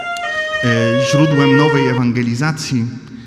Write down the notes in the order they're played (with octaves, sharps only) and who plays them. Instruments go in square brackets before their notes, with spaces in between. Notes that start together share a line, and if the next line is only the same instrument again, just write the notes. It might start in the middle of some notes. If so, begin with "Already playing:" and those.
Already playing: [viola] F5
D#5
C#5
A#4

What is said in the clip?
y, źródłem nowej ewangelizacji.